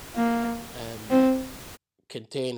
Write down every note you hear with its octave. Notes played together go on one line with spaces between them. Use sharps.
A#3
C4